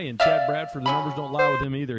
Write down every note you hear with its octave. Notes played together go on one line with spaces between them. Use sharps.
D5 E5 F5
F#3 C#4 B5
C5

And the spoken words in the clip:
And Chad Bradford, the numbers don't lie with him either.